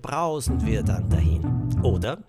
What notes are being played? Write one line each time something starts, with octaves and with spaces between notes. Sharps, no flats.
D#1 G2 B3 C#4
B1 D3 A3
F#2 A2
D#2 D3 E3 F3
A1 B2 D4
F1 F2 F3